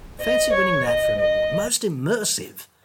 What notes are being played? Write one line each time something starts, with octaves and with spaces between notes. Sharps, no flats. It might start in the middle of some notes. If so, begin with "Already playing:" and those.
D#5
C#5
D#5
D#5